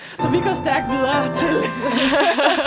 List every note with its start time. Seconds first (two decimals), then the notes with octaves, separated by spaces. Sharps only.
0.18 F1 E2 D3 F3 A5
0.42 A5
0.66 G5
0.89 C5
1.12 E2 C3 E3 D5
1.36 C5
1.58 C5
1.82 B5